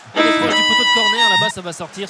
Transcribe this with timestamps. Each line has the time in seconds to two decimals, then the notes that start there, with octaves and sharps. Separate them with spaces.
0.15 D#4 E4
0.51 B5
1.18 A#5